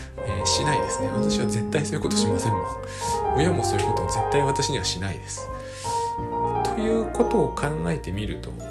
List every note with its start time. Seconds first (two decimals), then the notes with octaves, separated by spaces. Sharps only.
0.18 C5 C6
0.29 C5 C6
0.40 A#4 A#5
0.53 C5 C6
0.64 A#4 A#5
0.76 C5 C6
0.87 A#4 A#5
0.99 C4 C5
1.11 G#3 G#4
2.06 G#3 G#4
2.18 A#3 A#4
2.30 C4 C5
2.41 A#4 A#5
2.53 C5 C6
3.01 A#4 A#5
3.12 G#4 G#5
3.24 G4 G5
3.36 F4 F5
3.48 F4 F5
3.59 G4 G5
3.72 G#4 G#5
3.83 A#4 A#5
3.96 C5 C6
4.07 A#4 A#5
4.16 G5
4.20 G#4 G#5
4.30 A#4 A#5
5.37 C5 C6
5.84 A#4 A#5
6.31 A#4 A#5
6.44 G#4 G#5
6.55 G4 G5
6.67 F4 F5
6.79 D#4 D#5
6.90 D#4 D#5
7.02 F4 F5
7.14 G#4 G#5
7.27 A#4 A#5